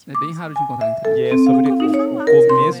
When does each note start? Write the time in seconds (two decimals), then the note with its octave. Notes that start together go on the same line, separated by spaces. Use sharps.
0.15 D6
0.56 G#5
0.81 E5
1.05 A4
1.32 C4
1.47 F5
1.80 D#4
1.94 C#5
2.27 A#4
2.49 C6